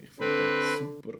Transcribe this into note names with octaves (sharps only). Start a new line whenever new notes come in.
D3 C4 B4